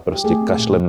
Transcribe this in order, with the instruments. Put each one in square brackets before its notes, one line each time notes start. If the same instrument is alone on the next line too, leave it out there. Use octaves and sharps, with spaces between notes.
[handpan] G4
A3 G#4
C4
A#2